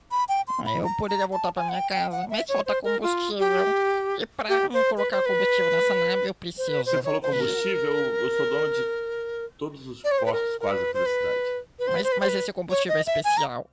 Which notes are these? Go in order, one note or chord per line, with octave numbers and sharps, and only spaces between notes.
B5
G5
C6
B5
A#5
A#5
A5
G#5
F#5
G5
G5
F#5
E5
C#5
C5
A#4
F4
G4
G4
C5
B4
C5
B4
C5
B4
C5
C#5
C5
B4
A#4
D5
C#5
C5
B4
A#4
A#4
B4
C5
B4
B4
C5
B4
C5
B4
C5
B4
C#5
D#5
E5
G#5
A#5